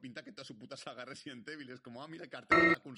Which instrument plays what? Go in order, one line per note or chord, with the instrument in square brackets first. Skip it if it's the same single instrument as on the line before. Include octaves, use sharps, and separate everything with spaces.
[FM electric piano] E3 F3 [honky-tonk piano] E6 A#6 C7